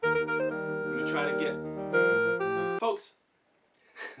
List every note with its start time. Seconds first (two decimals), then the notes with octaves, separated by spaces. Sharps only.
0.03 D#2 A#4
0.15 A#4
0.19 D#2
0.27 A#4
0.35 D#3 C5
0.50 G3 A#4
0.66 D#2
0.82 D#2
0.98 D#3
1.14 G3
1.28 D#2
1.45 D#2
1.61 D#3
1.77 G3
1.92 F3 A#4
2.07 A2
2.24 F3
2.40 A2 G4
2.55 F3